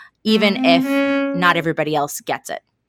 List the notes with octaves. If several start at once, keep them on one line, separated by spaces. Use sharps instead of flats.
A3
C4
C#4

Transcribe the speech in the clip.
even if not everybody else gets it.